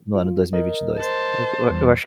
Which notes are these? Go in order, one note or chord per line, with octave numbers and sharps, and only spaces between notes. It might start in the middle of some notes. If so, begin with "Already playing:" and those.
F4
A#4 D#5
C5 A5
E2 E3 G3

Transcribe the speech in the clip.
no ano 2022. Né? Eu, eu, acho